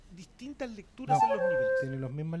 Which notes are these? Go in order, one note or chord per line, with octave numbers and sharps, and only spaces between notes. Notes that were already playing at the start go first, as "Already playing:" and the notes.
G5
A5
C#5
C5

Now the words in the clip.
distintas lecturas No, en los niveles. Tiene las mismas